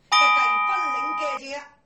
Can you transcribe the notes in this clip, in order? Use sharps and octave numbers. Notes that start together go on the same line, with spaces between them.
G#5 B5 D#6 A#6 D7 G7